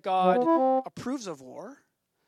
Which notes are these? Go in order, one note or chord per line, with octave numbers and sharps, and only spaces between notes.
F#3
B3
E4
C4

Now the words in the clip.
God approves of war.